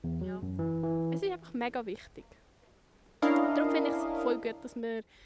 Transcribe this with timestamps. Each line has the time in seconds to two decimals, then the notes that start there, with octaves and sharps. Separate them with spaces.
0.04 E2
0.21 F#3
0.42 F#2
0.59 E3
0.83 E3
3.22 C#4 D4 E4 A#4 D#5 F5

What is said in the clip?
ja, es ist einfach mega wichtig. Darum finde ich es voll gut, dass wir,